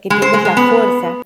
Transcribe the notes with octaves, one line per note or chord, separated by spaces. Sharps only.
G#3
C5
G#3
G#3
B3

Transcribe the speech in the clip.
que tienes la fuerza,